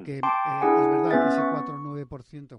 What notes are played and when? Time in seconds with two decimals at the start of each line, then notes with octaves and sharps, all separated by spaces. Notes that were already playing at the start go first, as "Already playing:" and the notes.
0.23 G5 A5 C6 D6
0.61 D4 E4 G#4 F#5 G#5
1.11 B3 C#4 B4 E5 A6
1.38 C#6